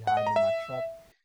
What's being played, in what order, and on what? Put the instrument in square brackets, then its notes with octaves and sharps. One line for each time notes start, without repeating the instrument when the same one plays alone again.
[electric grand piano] F#5
D#5
A#5
E5